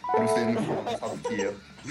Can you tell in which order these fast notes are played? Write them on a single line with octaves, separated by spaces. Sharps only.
B5 F#5 A4 E5